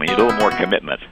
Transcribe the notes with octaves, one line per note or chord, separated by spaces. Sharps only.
B3
D#4
E4
F#4
F#4